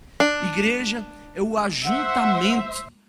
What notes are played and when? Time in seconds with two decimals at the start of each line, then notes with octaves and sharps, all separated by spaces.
0.20 D4
1.86 C5 E5 F#5